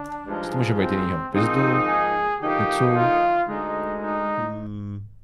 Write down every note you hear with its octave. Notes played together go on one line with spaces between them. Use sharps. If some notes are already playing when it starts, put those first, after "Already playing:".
Already playing: D4
G2 F3 G#3 D#4
C4
G#2 F3 A#3 C4 D#4
G#4
D3 F3 A#3 D#4 G4
F4
D2 D3 G#3 D#4
D#4